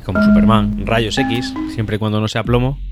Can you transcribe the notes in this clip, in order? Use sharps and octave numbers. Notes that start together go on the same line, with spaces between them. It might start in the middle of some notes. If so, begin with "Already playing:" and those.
G#3
C4
D#4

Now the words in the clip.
Como Superman, rayos X, siempre y cuando no sea plomo.